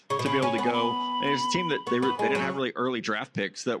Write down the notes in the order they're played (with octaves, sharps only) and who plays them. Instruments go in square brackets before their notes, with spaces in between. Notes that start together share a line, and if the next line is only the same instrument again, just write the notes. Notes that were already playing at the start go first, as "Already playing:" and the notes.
[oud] C#3 [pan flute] C#6
[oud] B2
[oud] C#3 [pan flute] B5
[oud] C#4 [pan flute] G#5
[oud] B3 [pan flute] B5
[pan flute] G#5
B5
[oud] B3 [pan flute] C#6
[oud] B3 [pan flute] B5
[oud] G#3 [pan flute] G#5
[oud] F#3 [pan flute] C#6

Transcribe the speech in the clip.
To be able to go. And it's a team that they were, they didn't have really early draft picks that